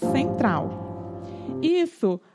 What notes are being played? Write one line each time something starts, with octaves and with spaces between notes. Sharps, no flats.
A1 G2 F3
C3